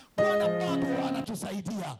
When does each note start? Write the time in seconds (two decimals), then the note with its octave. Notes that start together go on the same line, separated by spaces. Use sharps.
0.18 G#3 D#5
0.42 F3
0.67 C#3
0.92 C4